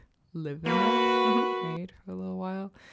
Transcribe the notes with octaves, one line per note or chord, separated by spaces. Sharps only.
A#3 F#4 B4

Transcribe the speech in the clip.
live in it, Mhm. right, for a little while.